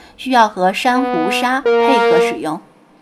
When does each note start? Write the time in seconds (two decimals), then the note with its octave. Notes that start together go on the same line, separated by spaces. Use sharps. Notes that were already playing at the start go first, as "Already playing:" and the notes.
0.91 B3
1.66 A#3 A#4